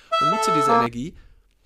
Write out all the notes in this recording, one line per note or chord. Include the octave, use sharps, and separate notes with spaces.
E5
A4
A#3